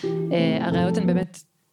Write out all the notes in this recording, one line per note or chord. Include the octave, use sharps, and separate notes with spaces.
E3 G4
A3 C4
F2 A4
F#3 B3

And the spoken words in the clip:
אה, הראיות הן באמת,